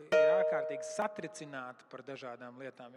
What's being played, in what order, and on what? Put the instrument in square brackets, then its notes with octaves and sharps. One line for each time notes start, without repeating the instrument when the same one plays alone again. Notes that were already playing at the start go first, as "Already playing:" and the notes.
[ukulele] A#4 D#5